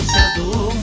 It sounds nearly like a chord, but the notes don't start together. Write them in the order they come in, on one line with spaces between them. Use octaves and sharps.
A#5 G5 A5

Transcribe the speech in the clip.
sevduğum